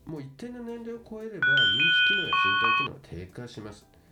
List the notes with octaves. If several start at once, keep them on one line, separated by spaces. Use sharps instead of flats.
F#6
G7
D#7
G7
C#6
C#6